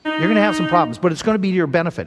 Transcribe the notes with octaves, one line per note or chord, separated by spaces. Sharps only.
D#4